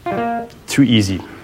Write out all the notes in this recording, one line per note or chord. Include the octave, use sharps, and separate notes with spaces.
F4
G3
A#3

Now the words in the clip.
too easy.